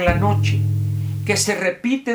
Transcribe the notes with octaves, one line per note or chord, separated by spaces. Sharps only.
G#2 D3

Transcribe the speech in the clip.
la noche, que se repite